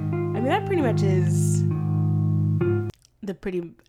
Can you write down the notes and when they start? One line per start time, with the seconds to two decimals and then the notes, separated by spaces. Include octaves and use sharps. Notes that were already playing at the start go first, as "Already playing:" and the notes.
Already playing: G#2 D#3
0.13 F4
0.35 G4
0.57 G4
0.80 G#2 D#3 F4
1.71 G#2 D#3
2.61 G#2 D#3 F4